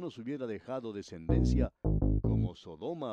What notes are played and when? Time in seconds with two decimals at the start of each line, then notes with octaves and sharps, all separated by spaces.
1.29 B1
1.85 G#1
2.02 G#1
2.24 A1